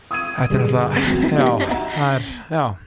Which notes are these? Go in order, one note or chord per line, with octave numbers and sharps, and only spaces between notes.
D#6 E6 G#6 D#7
G1 G3 G#4
A2 F#3 B3 C4
D#4 G4 D#5
D#5 E5 F#5 A#5